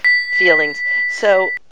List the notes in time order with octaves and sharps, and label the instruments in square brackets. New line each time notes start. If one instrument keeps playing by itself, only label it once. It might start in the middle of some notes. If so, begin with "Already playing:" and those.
[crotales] B6